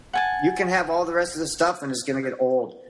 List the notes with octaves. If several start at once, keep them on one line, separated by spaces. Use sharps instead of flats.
F#5 G#5 A5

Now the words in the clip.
you can have all the rest of the stuff and it's going to get old.